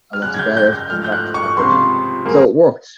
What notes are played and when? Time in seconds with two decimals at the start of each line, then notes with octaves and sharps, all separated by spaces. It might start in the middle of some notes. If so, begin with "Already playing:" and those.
0.13 F6
0.22 F#2 C#3 F#3 F#6
0.34 G#6
0.39 G6
0.57 G6
0.72 G6
0.90 G#2 F3 A3 F6
1.04 G6
1.12 F#6
1.34 C#6
1.57 C#2 C3 F3 C6
2.25 C#3 F#3 A#3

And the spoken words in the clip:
I went to guard. I went back to tackle. So it worked.